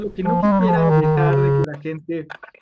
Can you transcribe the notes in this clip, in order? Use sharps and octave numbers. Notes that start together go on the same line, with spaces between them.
F3
G#3
G3
F#3
F3
E3
D#3
D#3
D3
C#3